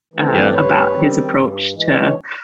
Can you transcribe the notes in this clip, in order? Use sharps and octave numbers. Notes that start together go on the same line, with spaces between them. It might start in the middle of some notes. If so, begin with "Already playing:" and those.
E3 A3 C4
D5
G2 B4 C#5
D#3 G3 C4
G2
E3 G#3
C#5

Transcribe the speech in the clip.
uh, Yeah. about his approach to